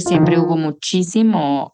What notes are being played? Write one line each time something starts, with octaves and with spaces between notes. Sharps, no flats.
F4
D#3
F3